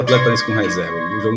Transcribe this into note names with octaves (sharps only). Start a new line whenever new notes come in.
D5 C6 C#6 G#6 A#6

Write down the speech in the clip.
Atlético Paranaense com reserva, no jogo